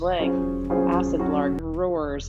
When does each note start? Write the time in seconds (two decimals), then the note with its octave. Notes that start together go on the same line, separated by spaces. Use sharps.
0.19 F#3 C#4 F4 G#4 C5
0.70 F#3 C#4 F4 G#4 C5
1.19 F#3 C#4 F#4